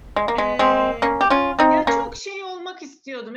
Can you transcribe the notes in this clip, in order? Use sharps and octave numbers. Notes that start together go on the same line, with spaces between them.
G#3
A#3
G#3
G#3 C4
A#3 C#4
G4
C#4 F4
C4 D#4
A#3 C#4